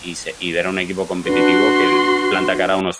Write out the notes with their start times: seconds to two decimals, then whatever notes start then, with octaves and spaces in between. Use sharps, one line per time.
1.27 D4 F#4 B4 C6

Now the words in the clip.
y, se- y ver a un equipo competitivo que planta cara a unos